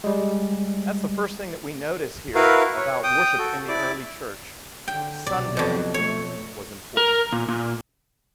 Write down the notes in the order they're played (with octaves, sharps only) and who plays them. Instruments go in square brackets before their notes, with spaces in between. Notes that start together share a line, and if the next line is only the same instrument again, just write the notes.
[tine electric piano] G3 G#3
[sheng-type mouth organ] E4 F#4 A#4 B4 F5
C#5
G5 D#6
F#4 A4
E4 D5 D6
[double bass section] D3 [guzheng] G5
[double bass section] B1 C3 F#3 [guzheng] D5
[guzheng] F2 B2
[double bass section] A3 [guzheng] C#5
[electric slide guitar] A#4
A#2
A#2